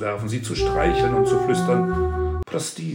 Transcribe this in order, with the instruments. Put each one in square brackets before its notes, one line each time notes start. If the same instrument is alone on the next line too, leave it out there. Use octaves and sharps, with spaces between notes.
[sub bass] A2
[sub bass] A#1 [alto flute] G4
[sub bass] B2
[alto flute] F#4
[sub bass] F3
D#2